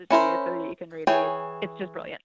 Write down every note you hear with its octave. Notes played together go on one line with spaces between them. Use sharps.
C#4 E4 A#4 C5
E3 G#4 C#5 G5